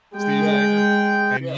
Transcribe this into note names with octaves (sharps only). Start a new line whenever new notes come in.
G#3 G5